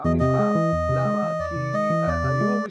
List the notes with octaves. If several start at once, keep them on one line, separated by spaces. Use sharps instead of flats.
E2 D#5
C3 D#5
G#3
E3
E2
C3
G#3
E3
E2 D5
C3
G#3 D#5
E3
E2 D5
C3
G#3